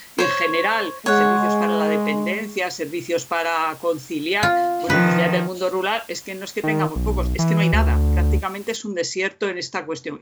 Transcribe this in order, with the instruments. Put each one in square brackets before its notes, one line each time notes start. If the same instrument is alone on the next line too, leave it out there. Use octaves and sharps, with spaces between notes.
[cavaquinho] C5 C#5
[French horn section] G#3 [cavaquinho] C#5 F#5
[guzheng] F4
[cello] D#3 F3 [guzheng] B4
[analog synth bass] D#3
B1
E3
D2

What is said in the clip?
en general, servicios para la dependencia, servicios para conciliar, bueno, pues ya en el mundo rural es que no es que tengamos pocos, es que no hay nada. Prácticamente es un desierto en esta cuestión.